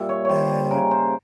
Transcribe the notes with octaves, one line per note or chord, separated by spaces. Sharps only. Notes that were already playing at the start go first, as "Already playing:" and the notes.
Already playing: A#2 G3 E5
C#5
G3 C5 C#5
C#3 A#4
C5